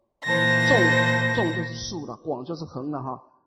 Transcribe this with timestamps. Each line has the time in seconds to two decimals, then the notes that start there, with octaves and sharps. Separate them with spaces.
0.24 A#2 E3 C5 A5 A#6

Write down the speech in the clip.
纵。纵就是竖的，广就是横的哈。